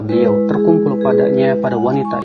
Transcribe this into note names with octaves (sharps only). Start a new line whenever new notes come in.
G#3 E4 B4
G#4
B4
G#4
B4
G#5
F#5
G#5
C#6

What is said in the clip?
beliau, terkumpul padanya pada wanita